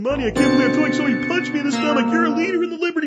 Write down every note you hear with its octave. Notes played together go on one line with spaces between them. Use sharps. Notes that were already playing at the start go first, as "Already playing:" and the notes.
A1
B2 D3 C4 A6 C#7
A#3 E6